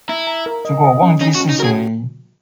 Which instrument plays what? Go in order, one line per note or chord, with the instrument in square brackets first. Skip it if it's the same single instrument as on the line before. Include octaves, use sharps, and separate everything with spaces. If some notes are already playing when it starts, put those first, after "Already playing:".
[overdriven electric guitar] E4 [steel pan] A#5
[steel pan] A#5
A#4
D#5
D#5
C#4
[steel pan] C#4 [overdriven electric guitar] D#4
[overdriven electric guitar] F#4
[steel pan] C#4
[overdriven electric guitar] D#4
[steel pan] F#4 [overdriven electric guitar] A#4
[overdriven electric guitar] G#4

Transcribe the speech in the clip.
结果忘记是谁